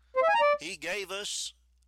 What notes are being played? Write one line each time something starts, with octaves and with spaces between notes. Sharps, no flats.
C5
E5
G#5
A#5
D5